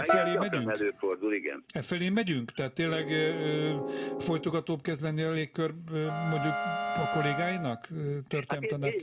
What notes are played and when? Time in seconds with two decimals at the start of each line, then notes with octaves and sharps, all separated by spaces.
0.09 E5 F#5
2.84 D2 E3 C4 C#4 G4 G#4
6.05 G#3 D5 F5